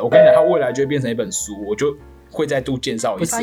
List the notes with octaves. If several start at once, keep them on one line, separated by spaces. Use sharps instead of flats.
B4 D#5 E5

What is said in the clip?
我跟你讲，它未来就会变成一本书，我就会再度介绍一次不是，。